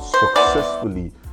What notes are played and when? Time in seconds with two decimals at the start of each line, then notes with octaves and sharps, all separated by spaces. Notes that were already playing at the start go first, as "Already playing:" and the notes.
Already playing: D3 F#3
0.14 C5
0.36 E3 B3 D5